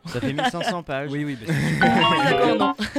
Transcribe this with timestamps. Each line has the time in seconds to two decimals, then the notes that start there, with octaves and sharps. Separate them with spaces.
1.81 A#3 G5 F#6
2.01 A#5 C#6
2.19 G#5 F6
2.30 G4 G#4 B4 F5
2.45 D#4 A#4 C5
2.60 C#4 F#5 A5 C6 F6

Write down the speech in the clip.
Ça fait 1500 pages. Oui, oui. Ah oui, d'accord, non.